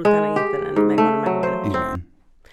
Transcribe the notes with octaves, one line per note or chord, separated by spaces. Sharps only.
G#3
G4
G#2
A3
F#3
C5
C4